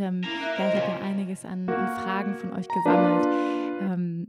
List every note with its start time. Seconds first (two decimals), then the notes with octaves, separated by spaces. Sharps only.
0.24 A#3 C#4 E4 A#4
0.41 E5 F#6
0.57 A#4 C5 D#5
0.73 C3 C#4 F4
1.68 A#3 F#4
2.70 A#5
2.86 A#3 D4 F4 B4